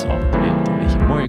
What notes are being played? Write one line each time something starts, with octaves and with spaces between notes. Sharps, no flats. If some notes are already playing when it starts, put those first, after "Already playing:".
Already playing: G2 F3 A#3 C#5 E5
C5
F2 C#3 E3 G3 A#3
A#2 G#3